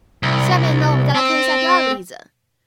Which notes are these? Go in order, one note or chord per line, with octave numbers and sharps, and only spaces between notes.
C2
C4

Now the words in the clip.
下面呢，我们再来看一下第二个例子。